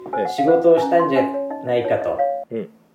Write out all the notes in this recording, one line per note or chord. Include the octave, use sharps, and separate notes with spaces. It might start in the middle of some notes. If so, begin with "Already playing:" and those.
Already playing: F#4
C5 G#5
F#5
F5
C5 F#5
G#5
C#4 A#5
C6
C#4 G#5
C#5
D#4 D#5
D#5
D#4 C#5
D#5
C#5 F5